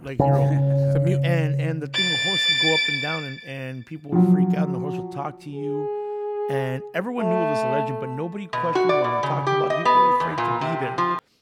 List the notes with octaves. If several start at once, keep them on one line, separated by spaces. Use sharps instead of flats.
C#3 C#4
A6 D7
F3 F#3
G#4
A3
B2
F#4
D5
B2
C#3
G4
D#5
B3
E2
A#2
C3
F3